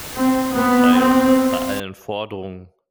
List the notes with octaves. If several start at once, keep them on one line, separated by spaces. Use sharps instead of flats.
C4
B3
C4